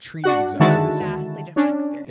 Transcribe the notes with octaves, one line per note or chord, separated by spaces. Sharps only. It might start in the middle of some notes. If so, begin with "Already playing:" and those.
D4 F#4 F#5
D3 D#3 G#3 E4 F#4 A5
C#4 D4